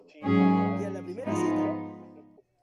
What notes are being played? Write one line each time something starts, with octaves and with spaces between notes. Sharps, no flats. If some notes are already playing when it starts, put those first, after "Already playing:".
G#2 F#3 C#4 G#4
G#2 F3 G#3 B3 D#4